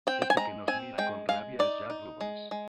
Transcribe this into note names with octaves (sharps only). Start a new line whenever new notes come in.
C4 G5
G5
G#5
G#3 A#5
C4 G#5
G#3 G5
G#3 F5
D#4 D5
D#4
G#3
G#3